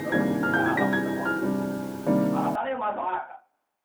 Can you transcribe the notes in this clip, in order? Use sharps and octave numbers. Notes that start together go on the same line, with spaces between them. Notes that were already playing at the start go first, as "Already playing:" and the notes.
Already playing: C3 D#3 A#3 A#6 C7
C3 D#3 G3 A#3 D4 G#6
F6
G6
G#6
C3 G3 D4 A#6
G#6
F6
C3 G3 D4
C3 D#3 G3 A#3 D4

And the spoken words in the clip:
Cara Medina alam ini apa? Alasannya masuk akal.